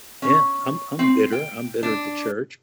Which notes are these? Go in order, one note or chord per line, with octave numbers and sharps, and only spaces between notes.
C#4
C4
G5
D4